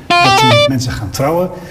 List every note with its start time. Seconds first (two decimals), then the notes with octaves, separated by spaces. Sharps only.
0.11 F4
0.25 G4
0.38 A4
0.51 D5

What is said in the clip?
dat die mensen gaan trouwen.